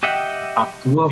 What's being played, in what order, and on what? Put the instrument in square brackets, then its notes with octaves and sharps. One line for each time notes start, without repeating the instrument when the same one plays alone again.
[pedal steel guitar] G4 D#5 E5 F#5 G5